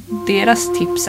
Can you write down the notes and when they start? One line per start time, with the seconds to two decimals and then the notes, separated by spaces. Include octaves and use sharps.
0.08 F4